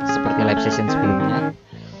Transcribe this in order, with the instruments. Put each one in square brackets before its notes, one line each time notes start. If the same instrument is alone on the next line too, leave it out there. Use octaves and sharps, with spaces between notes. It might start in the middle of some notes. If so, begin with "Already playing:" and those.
Already playing: [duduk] C#4
[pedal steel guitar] G#4
D#4
A3
A3
G#4
[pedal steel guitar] D#3 [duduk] C4
[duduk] C#4
[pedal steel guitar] G3 [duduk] C4
[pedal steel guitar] D#3 [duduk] C4
[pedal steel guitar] D#3 [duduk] C4
[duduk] C#4